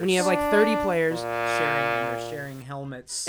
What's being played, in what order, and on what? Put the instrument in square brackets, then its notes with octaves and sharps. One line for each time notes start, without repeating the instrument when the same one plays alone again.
[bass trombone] D4
A#2